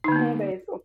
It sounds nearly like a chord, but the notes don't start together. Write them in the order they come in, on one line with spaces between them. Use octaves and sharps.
D#4 D3 A#3 B3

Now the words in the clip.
Un beso.